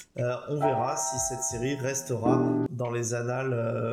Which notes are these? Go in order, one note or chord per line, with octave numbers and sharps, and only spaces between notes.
E5 G5 A#5
B2 E3 D4 G4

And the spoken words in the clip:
Euh, on verra si cette série restera dans les annales